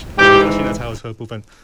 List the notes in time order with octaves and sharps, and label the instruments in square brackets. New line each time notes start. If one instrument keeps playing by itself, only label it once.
[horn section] G#2 E3 G4